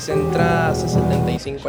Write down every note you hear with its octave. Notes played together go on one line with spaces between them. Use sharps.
E1 G4
F#4
E2 B2 G3
E1
E2 B2 G3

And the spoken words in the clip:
centra hace 75